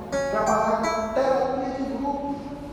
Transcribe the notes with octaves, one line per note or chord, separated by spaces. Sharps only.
C#4
G5
E4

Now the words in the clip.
trabalhar com terapia de grupo.